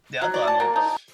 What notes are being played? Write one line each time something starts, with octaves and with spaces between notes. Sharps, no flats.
F#3
D5
A5
A#3
D#4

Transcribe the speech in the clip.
で、あとあの、